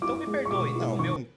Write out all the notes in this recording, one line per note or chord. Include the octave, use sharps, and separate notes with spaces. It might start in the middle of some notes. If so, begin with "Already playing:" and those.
E4 D6
G#3
C#6
B2 D6
E4
D#3 C#6